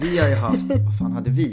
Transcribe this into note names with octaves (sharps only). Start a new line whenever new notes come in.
G#2
F#3 C4
G#2
F#3 C4
C3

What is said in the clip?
Vi har ju haft, vad fan hade vi?